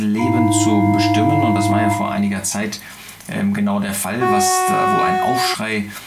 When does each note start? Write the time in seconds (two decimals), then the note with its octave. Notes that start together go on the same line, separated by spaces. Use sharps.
0.19 G#2 D#4 E4 F5
4.21 F#4